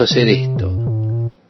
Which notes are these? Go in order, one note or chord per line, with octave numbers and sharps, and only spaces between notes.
C3
A2
F#2
A#2
A2
A#2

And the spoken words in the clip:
hacer esto.